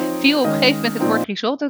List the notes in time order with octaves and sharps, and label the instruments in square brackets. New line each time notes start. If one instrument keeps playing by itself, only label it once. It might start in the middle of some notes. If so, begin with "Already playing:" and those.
Already playing: [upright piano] F3 C4 D#4 C#5
D#3 G#3 C#4 D#5
A#2 F3 C4 D#4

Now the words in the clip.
viel op een gegeven moment het woord risotto.